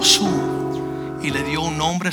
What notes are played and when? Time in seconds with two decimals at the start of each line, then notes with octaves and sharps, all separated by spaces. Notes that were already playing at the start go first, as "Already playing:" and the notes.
Already playing: E2 C#3 E3 D4 F#4 G4
0.25 C#2 C#3 E3 F#4
1.30 D2 D3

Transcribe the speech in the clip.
sumo y le dio un nombre